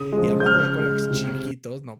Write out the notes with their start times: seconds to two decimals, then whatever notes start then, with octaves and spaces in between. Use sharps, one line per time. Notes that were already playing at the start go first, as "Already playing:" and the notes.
Already playing: C#3 D#6
0.12 G#3
0.17 F3
0.40 G6
0.45 C#3 F6
0.79 G#3
1.10 C3